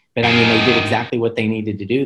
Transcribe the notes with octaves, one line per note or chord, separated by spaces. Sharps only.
F#2 D#3